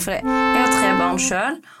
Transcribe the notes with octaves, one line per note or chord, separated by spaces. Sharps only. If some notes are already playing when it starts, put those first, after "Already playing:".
C4 A4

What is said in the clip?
For jeg har tre barn sjøl.